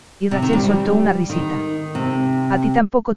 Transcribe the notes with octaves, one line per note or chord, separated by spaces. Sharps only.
C3
D#3
G3
G3
D#3
C3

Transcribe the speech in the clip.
y Rachel soltó una risita. A ti tampoco